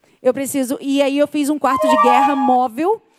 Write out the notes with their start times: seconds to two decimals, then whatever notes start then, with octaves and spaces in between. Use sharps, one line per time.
1.71 C6
1.79 D#5
1.88 A#5
1.97 D6
2.05 G#5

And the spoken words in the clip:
Eu preciso. E aí eu fiz um quarto de guerra móvel,